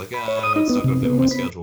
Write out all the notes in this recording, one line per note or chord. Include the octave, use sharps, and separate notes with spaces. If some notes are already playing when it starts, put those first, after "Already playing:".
B5
C#5
D#6
D#4
B3
C3
B3
C4
B5